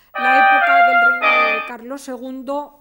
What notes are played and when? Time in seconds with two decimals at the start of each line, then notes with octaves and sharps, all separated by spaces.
0.16 B3 D5 D#5 G5
0.61 F5
1.22 C4 D4 G#4 D#5 D6 D#6